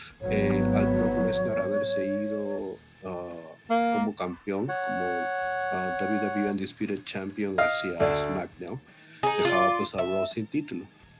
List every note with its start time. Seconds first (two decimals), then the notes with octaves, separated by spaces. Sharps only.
0.22 G#1 F#3 B3 C#5
3.70 A#3
4.69 C#5 F#5
7.58 D#5 F5
8.00 D2 D3 D4
9.23 D#4 G#4
9.45 F4 D5
9.98 E5